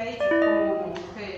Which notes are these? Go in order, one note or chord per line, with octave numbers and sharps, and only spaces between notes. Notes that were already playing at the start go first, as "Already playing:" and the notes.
D5
E4
D#5